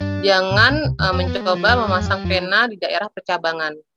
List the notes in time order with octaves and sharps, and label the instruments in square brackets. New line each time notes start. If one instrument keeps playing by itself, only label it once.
[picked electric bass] G2 [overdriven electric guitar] D4
[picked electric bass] B2
G#1 G#2
B1 B2
C2 C3
D#2 D#3
[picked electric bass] F2 [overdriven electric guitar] C4
[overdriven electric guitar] B3
G#3
F3
[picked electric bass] F2 [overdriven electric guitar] G3
[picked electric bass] G2 [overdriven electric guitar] G#3
[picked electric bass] F2
[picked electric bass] G2 [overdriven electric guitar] G3
[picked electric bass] F2 [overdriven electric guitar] F3